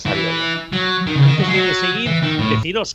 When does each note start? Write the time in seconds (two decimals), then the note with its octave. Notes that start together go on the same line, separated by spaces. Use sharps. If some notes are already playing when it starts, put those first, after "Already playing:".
0.06 E3
0.72 F#3
1.07 D#3
1.16 C#3
1.26 D#3
1.39 F#3
1.47 G#3
1.54 F#3
2.06 E3
2.23 D#3
2.39 A2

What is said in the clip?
salido bien. Antes de seguir, deciros